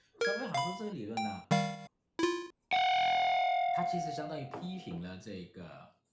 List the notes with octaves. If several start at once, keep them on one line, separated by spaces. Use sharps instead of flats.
A#4 G#6
F5 B5
G5
D#3 G3 F5
E4 F4
F5 F#5